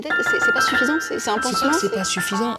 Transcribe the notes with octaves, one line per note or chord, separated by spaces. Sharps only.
F6 A6
F6 A6
F6 A6
E6 G6
A#6
F6 A6
E6 G6
E6
F6
E6 G6
E6 G6
F6 A6
A5 C#6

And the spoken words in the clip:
dette. C'est pas suffisant, c'est un pansement. c'est- pas suffisant.